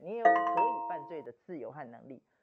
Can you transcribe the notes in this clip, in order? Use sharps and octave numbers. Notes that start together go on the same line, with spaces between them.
E4 A4 C5 F5
C6
C6
A#5